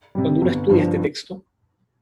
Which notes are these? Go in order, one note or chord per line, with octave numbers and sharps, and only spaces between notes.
C3 G3
G1
G2 F3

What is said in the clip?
cuando uno estudia este texto,